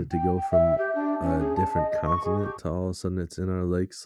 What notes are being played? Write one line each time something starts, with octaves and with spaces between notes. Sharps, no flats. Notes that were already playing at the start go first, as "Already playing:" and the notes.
G5
G5
E5
G4
D4
C#4
G#4
A5
D#5
C#6
G#4
G4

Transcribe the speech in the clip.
it to go from a different continent to all of a sudden it's in our lakes.